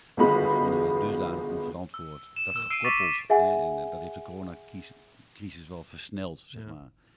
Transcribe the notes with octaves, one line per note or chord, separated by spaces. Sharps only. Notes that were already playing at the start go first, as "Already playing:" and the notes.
G1 F#2 D#3 G#3 B3 B5
E6
E7
E6 E7
E6 C7 D7 D#7
C#6 D6 A6 B6 D#7
G#4 E5 F#5 G#5